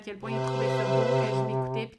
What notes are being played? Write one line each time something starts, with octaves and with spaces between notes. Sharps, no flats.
C3 B4 C5 E5